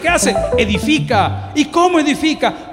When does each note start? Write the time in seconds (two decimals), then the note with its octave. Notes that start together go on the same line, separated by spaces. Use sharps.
0.09 A1
0.22 G3 G5
0.35 A1 E5
0.43 D5
0.52 E2 B4
0.68 E2
0.75 A4
0.83 A3
0.98 D3
1.13 G2
1.27 G2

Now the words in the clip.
qué hace? Edifica. ¿Y cómo edifica?